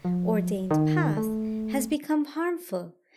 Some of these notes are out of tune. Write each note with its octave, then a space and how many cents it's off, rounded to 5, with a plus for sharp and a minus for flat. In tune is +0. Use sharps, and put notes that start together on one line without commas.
F3 +35
D#3 -15
A3 -15